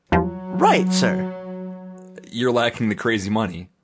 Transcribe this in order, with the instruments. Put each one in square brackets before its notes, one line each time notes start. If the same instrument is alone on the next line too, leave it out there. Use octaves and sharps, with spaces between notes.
[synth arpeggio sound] E2 G2 F3 [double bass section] F#3